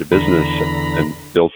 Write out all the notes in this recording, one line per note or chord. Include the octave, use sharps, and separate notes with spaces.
E2 D3 A#5 B5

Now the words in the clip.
a business and built